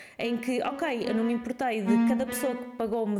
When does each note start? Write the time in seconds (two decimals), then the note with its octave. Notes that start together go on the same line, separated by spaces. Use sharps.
0.22 B3
0.64 C#4
1.04 B3
1.87 A#3
2.28 B3